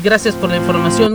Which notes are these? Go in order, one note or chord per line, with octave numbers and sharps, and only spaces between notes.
A2 F3 C4